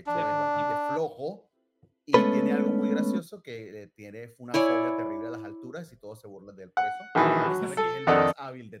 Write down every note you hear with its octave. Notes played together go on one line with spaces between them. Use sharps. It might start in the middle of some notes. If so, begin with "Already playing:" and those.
D4
G#3 A3 B3 C#4 A4 B4
E4 C#5 D5 G#5
F#5
A#1 D#3 E3 F#3
F#3
A4
F2 D#3 D4 D#4 A4 F#5